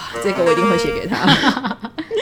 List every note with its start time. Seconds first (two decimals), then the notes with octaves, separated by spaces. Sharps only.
0.14 A#2
0.25 G3
0.35 C3
0.45 A#3
0.56 A#3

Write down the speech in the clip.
这个我一定会写给他。